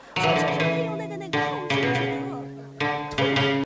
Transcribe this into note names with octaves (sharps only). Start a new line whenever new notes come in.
F#3
E3
D3
C#3
E3
D3
C#3
B2
C#3
D3
C#3
C#3